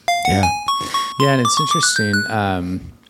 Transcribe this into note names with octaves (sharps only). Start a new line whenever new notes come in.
F5
F#5
G#5
C#6
C#6
C6
D6
C#6
D6
F#6
G6
F#6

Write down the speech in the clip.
Yeah. Yeah, and it's interesting um,